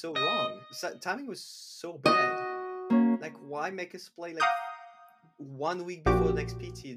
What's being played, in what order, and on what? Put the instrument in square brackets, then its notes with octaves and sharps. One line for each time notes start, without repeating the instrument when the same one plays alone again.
[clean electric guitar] D#5
[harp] F#4 [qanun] D#5
[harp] A#3 C#4
[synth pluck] F5 F#5 A#5 D6 D#6 G6
A#1 A#2 F#4 G4 D6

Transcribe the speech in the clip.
so wrong. The timing was so bad. Like, why make us play like one week before the next PT